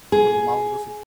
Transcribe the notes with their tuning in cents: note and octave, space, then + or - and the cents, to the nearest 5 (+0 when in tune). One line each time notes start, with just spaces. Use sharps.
G#4 +10